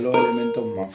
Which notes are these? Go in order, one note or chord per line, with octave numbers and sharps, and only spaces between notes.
A#4